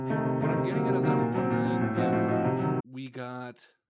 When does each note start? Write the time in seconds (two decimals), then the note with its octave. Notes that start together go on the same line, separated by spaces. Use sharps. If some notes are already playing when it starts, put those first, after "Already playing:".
Already playing: C3
0.09 D#3 A3 D#4
0.25 C3
0.41 D#3 A3 D#4
0.57 C3
0.72 D#3 F#3 A#3
0.87 C3
1.03 D#3 F#3 A#3
1.19 A#2
1.34 F#3 C4
1.50 A#2
1.65 F#3 C4
1.81 A2
1.96 F3 C4 D#4 F#4
2.13 A2
2.28 F3 C4 D#4 F#4
2.44 C3
2.59 D#3 F#3